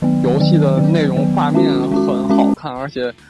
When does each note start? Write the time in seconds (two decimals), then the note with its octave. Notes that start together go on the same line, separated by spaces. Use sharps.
0.02 D#3 F#3 B3
0.40 D#3 F#3 B3
0.77 D#3 F#3 B3
1.16 D#3 F#3 B3
1.54 G#3 C#4 F#4
1.91 G#3 C#4 F#4
2.29 G#3 C#4 F#4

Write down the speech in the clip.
游戏的内容画面很好看，而且